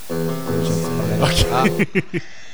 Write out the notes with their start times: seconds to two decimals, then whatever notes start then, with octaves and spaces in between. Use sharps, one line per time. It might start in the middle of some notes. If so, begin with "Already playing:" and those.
0.10 E2
0.28 C3
0.46 E2
0.65 E2
0.83 E2
1.02 E2
1.20 F3
1.38 E2
1.57 F3